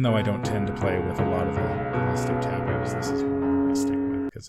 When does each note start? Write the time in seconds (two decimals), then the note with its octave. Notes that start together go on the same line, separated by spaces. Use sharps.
0.07 B2
0.43 C#2
0.82 C#2
1.19 C#2
1.56 B1
1.93 B2
2.30 B2
2.68 B1
3.05 C#3
3.42 F#2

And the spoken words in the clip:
though I don't tend to play with a lot of the the list of taboos, this is one of them I stick with because